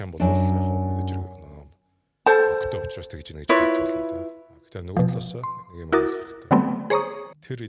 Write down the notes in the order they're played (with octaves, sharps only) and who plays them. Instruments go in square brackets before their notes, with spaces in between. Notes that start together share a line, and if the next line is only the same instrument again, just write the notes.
[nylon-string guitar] F#2 D4
[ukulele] A4 C5 A5
E4 F4 B4 C#5
[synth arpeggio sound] B2 F3
C6
E4 F#4 A#4 D6 D#6 A6
D3 F#3 G3 A3 B3 C4
G#4 C5 C#5 A#5 C#6 D#6